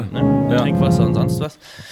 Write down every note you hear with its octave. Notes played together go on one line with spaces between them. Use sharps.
D2 B2 D#3 G#3 C#4
A#1 E2 G2 C#3 F3